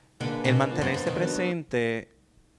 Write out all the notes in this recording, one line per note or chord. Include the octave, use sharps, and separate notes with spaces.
D3 A#3 D4 G#4 B4
B2
F3 B3 D4
F#2
F#2
D#3
F#3 B3 D4 F#4